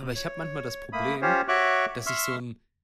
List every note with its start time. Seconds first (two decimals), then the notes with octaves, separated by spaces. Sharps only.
0.15 C#5
0.93 A3 A#3 B5 D#6
1.22 C#4 F4 G4 C5 C#5
1.48 F#4 C#5 E5 C#6 D6 F#6
2.06 E5 C6 C#6 E6 F6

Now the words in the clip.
Aber ich habe manchmal das Problem, dass ich so ein